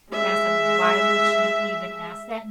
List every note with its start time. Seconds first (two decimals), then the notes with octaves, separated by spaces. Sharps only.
0.11 G#3 E5